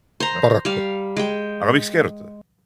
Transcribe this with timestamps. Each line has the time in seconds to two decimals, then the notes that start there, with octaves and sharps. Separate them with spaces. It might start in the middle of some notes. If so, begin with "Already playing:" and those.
0.20 C5 A#5
0.65 G3 F5
1.16 G#3 G5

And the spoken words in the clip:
no.. paraku. aga miks keerutada?